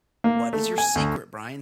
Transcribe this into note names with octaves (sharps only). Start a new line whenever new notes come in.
A#3
A3
G#5
D2